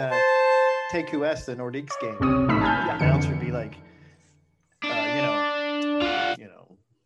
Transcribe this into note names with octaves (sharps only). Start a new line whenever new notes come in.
C5 A5
C#5
G#1 C#2 C3 C4 C#5 D#6
A1 A3 D#4 B5 E6 B6
G#5 A5 F6 G6
F2 D3 E3 C#7
D4
F4 F#5